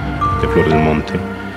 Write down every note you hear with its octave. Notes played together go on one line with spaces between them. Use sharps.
D6
F5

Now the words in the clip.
de Flor del Monte.